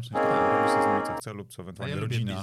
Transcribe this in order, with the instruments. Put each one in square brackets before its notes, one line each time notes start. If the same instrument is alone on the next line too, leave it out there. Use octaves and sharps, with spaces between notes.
[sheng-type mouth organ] A#3 C4 C#4 D#4 G#4